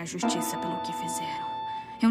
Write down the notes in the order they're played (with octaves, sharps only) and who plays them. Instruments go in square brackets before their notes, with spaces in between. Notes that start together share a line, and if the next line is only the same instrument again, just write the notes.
[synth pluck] A#3 [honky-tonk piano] B3 D#4 E4 [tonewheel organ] A5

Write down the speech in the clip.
a justiça pelo que fizeram. Eu